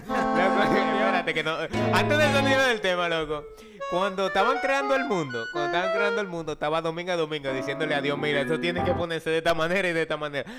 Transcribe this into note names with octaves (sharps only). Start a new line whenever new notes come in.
A3 C4
E2 A2 G#3 A3 B3 F4
D2 C#4 F#4 G#4 C5 G#5
C#5
D5
A#4
F#5
G#4
F5
C6
F#6
F4
E5
A#4
C#4 D#4 E4
F2
A#2 G4
B2 G#6 A6 D7
F#1 C2 A2 G4